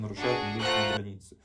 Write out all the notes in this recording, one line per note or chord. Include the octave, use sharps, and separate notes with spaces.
D4 F#4 G#4
A3 F4 C5 F#5 A#5 F#6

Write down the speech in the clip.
нарушают мои личные границы.